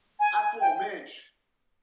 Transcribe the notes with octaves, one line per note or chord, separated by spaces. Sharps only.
G#5
G5